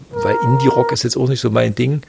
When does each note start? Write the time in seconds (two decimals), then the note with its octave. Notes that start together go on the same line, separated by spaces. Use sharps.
0.14 A#4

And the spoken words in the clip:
weil Indie-Rock ist jetzt auch nicht so mein Ding.